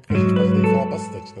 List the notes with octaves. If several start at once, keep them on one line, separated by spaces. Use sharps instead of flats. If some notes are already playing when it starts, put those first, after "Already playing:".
G#2 F#3
B4
A4